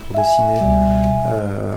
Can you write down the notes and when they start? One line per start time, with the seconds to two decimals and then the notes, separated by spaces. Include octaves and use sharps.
0.14 E5 G#5
0.61 C#2 B2 G3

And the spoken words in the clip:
pour dessiner, euh,